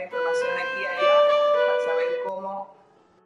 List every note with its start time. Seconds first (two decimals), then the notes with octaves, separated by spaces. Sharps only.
0.13 B4
0.41 C5
0.99 D5
1.29 D5
1.56 B4
1.86 B4